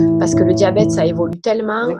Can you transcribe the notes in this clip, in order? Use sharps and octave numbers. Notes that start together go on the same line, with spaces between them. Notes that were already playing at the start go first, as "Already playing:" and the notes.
Already playing: A2 E3
A2
E3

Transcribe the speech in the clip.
parce que le diabète, ça évolue tellement.